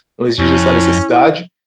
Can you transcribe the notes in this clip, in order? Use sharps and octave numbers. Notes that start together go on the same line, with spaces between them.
F2 C#4 E4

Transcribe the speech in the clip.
não existe essa necessidade,